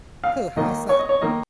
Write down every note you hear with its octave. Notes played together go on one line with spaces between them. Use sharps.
F5
D#2 D#3 A#3 D#5
C#5
D#5
C#5
D#3 A#3 D#5